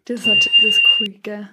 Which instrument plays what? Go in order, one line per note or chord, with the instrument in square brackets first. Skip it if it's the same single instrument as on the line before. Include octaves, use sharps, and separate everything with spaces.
[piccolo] F7